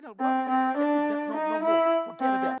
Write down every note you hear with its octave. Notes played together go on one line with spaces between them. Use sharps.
C4
C4
D4
D#4
E4
C4